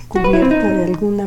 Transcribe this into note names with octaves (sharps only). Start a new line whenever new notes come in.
F#4
B4
E4
C4
D#4